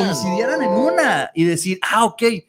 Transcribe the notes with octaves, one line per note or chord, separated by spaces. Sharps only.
A3 E4
F3
A3 E4
F3
A3 E4
A3
C4 F4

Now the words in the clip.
coincidieran en una y decir, ah, ok,